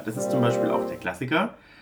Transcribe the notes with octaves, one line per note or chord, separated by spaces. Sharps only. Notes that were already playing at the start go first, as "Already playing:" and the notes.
A#2 G3 C4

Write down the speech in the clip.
Das ist zum Beispiel auch der Klassiker.